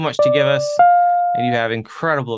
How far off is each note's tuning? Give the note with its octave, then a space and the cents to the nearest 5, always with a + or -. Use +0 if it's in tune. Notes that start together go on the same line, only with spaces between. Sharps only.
D5 +5
F5 +15